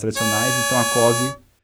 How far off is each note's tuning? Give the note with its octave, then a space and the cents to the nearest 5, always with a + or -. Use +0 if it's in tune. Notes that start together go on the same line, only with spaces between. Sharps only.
C#5 +35 G#5 +0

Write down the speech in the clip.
tradicionais. Então a COV